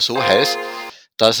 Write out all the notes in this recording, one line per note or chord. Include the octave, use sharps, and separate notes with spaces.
A#3 F4 G#4 C5 F5 G5 A#5